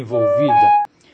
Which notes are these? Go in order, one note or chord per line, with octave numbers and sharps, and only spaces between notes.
D5
G#5